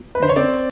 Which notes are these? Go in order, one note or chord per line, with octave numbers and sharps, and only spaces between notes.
B4
C5
C#5
C4 D5